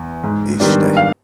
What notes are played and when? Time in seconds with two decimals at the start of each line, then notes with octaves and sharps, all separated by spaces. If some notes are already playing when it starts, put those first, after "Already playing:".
Already playing: E2
0.23 G#2
0.60 D#3 G3 B3 D4
0.97 F5